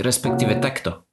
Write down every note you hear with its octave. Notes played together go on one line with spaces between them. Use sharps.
C3 F3 A#3 C#4 F#4